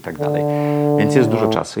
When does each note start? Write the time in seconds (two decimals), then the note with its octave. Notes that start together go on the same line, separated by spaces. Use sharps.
0.18 D3
1.22 A2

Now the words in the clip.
tak dalej. Więc jest dużo czasu.